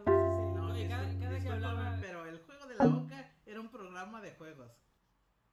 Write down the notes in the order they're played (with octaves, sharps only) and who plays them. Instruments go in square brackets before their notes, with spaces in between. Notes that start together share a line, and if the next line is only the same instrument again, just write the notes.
[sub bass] F#2 [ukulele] F4 G4 E5
[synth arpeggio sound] D#3 B3 C#4